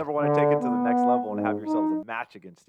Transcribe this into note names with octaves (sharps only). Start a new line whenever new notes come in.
D3
B3
G#2
D#4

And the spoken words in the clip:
ever want to take it to the next level and have yourselves a match against